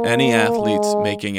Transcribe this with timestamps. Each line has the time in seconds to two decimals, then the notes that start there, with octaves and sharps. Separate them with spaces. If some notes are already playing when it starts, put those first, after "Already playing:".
Already playing: A#3
0.58 G#3